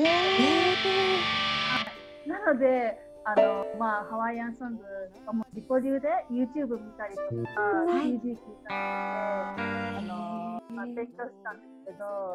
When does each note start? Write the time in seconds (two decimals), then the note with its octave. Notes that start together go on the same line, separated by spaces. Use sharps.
0.06 A3 G4
3.36 C4 A4 D5 E5 A#5
7.16 D5
7.30 A#2
7.45 A5
7.58 G#4
7.73 E4
7.86 F4
8.70 G3 B3 C#4 F#5
9.57 G2 A#3 B4 F5 A#5